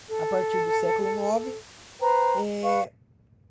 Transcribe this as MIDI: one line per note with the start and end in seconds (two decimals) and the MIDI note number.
0.09 1.57 69
2.01 2.38 71
2.01 2.38 72
2.01 2.38 79
2.01 2.38 82
2.63 2.80 71
2.63 2.80 77
2.63 2.80 85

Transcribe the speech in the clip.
a partir do século IX, é,